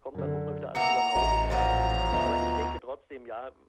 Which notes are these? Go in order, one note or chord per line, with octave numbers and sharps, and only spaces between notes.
F#2 D3
A#3 B3 E4 E5 A#5 C#7
A1 F#4 D#5 E5
A#2 F3 F#3 A#5
D2 B3 D#5 E5